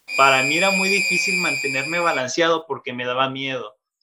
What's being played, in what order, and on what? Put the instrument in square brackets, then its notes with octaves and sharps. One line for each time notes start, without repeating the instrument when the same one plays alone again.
[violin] D7 D#7